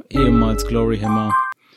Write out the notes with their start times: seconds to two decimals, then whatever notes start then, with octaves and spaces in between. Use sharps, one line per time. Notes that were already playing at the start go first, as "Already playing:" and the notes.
0.14 G1 C#4 D4 G#4 E6 B6
1.04 G5 C6 D6
1.29 C6 D6 G6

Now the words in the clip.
ehemals Gloryhammer.